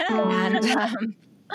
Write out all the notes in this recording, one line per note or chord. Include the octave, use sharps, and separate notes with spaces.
A3